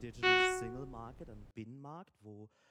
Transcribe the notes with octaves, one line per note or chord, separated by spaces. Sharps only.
F#4